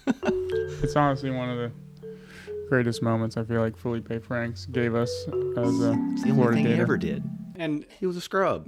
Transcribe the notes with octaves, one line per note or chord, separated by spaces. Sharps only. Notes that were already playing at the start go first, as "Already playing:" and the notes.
F2 F#4
D3 A4
D3 A4
D3
D3
F#3
F#3 A4
F2
G#4
D3
F#3 A4
F2
F2
G#3
F#2
F#2
C#3 A4
F#2 B4
C#3 F#4
F3 C#4
G#3 B3
C#3 A3
F3 A3
G#3
C#3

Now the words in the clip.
it's honestly one of the greatest moments I feel like Felipe Franks gave us as a it's the only Florida thing Gator. he ever did. And He was a scrub.